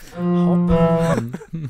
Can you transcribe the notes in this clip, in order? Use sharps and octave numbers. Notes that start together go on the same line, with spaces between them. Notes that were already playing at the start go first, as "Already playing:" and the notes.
F3
E3